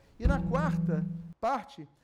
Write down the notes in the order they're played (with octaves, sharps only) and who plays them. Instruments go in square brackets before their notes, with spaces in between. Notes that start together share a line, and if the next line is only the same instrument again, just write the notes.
[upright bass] E3 F#3